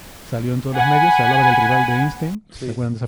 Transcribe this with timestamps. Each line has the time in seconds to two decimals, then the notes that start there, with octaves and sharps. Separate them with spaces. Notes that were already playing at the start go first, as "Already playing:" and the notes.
0.75 F#5 G#5 B5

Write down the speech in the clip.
salió en todos los medios, se hablaba del rival de Einstein, ¿se acuerdan de esa